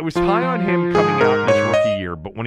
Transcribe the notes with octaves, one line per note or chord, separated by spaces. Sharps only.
F3 F4
F3
F3
G#2 G#4
G#2 A#4
G#2 C#5
D#5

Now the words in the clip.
was high on him coming out in his rookie year, but when